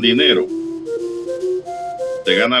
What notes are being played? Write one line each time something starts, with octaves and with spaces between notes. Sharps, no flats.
F#4
F#4
E4
A#4
F4
C5
F#4
F5
C5
B4